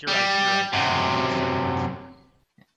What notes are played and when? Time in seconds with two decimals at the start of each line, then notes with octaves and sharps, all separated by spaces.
0.08 G3
0.73 F#2 C3